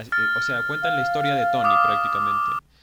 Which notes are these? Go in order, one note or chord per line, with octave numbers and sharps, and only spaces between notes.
F6 A6
F5
D6 D#6 F6